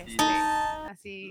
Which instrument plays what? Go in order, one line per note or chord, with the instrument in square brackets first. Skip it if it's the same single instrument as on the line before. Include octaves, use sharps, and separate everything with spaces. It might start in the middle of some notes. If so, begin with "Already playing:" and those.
[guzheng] D#4 [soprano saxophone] A5